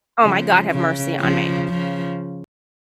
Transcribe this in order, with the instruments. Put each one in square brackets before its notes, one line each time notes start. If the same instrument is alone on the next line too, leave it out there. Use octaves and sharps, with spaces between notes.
[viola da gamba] C#3 F3
C#3
C#3 F3
C#3 F3